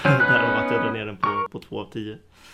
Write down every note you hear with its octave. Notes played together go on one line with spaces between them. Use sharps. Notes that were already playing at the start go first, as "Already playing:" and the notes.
F#3 C#4 C5
B3 C#4 D#4 B4 F#6
A#4 C#6